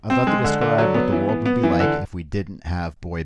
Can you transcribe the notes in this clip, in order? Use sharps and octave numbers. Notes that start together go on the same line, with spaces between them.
C4
G#3
D3
D3
F#3
B3
E3
B3
B3
E3
D3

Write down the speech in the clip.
I'd love to describe what the world would be like if we didn't have boy